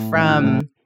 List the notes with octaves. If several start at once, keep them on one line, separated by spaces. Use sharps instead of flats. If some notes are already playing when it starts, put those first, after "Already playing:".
Already playing: A2
A1
F#6
A2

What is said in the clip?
from